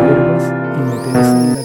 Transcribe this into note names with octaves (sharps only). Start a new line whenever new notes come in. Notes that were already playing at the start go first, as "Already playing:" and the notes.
Already playing: C3 E3 D4 F4
B2